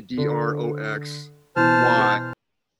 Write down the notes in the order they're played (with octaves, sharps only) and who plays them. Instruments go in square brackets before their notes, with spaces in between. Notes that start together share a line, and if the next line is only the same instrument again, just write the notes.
[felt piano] D3
[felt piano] B2 E3 [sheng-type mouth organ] C5 A5 F6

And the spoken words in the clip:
D R O X Y